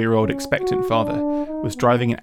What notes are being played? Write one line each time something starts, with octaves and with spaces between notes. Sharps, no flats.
C#4
F#4
D4
D#4
B3